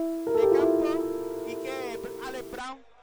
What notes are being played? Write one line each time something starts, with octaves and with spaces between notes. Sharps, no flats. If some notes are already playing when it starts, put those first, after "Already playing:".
Already playing: E4
A#4
A4
G4
F4
E4